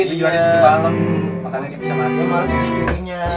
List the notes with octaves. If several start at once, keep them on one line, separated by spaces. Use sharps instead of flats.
G#2 C3 D#3 F3 F#3 A3
D#3 B3 G4
D#2 C3 E4 F#4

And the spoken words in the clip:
tujuan iya. tujuh malam, makanya dia bisa mati. dia malas cuci piringnya